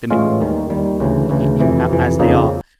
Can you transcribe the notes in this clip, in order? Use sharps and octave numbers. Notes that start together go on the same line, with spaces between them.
A2 E3 G#3 C#4 F4
D#2 D#3 G3
D#2 D#3 G3
D2 C#3 E3
D2 C#3 E3
F2 C3 E3
F2 C3 E3
F2 C#3 F3 A#3 D#4